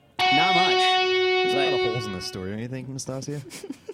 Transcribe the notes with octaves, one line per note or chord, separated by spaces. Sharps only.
F#4 F#5